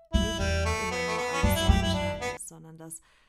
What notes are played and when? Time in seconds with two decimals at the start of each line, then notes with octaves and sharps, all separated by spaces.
0.13 F#2 E4
0.39 E2 G3
0.65 A3
0.91 B3
1.07 A3
1.18 B3
1.33 C#4
1.43 F#2 D4
1.55 E4
1.68 F#2 G4
1.82 E4
1.94 D4
2.21 B3